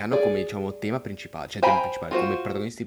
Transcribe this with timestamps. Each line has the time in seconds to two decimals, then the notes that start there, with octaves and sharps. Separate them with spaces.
0.12 G#4 D5
1.62 C5 G5 G#5 A#5 B5
2.11 F4 F#4 C5